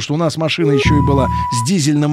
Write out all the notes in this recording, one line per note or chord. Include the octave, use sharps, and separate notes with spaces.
G#4
D#2 A#2 F3 B5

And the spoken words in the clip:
что у нас машина еще и была с дизельным